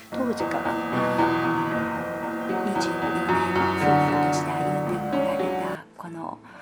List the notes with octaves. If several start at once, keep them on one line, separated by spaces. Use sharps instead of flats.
F#1
E2
E2
B2
E2
E2
F#1
E2
E2
F#3
E2
E2
F#2
F#2
D3
D3
F#2
D3
C#2
C#4
F#3